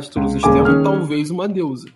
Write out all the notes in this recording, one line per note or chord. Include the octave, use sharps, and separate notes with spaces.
C#2
D#1 C#3 G#3 G#5 D6
D#3 C#4 G#4 F6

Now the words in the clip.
de todos os tempos, talvez uma deusa.